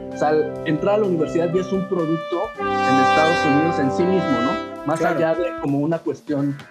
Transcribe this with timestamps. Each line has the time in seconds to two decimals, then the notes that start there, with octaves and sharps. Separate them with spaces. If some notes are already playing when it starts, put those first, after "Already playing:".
Already playing: C2 C3 G3 C4
0.12 G5
0.47 E5
1.17 E5
1.52 D5
1.88 D5
2.59 G2 G3 C4 G4
3.99 E4
4.70 E4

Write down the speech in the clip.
O sea, entrar a la universidad ya es un producto en Estados Unidos en sí mismo, ¿no? Más allá de como una cuestión